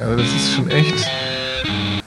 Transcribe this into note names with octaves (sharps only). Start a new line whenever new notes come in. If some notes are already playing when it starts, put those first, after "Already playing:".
G#3 C#4
F#4
C5 E5
G2 D#4